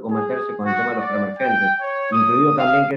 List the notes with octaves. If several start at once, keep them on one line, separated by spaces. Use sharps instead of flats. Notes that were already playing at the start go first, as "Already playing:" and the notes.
G#4
F#4
D5
G5
C#5
D#6
F5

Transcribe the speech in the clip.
cometerse con el tema de los preemergentes? Incluido también que